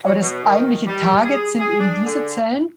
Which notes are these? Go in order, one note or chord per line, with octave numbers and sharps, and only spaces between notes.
F#3
B2
D#3
G3
G#4
G#4
D4
D3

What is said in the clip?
Aber das eigentliche Target sind eben diese Zellen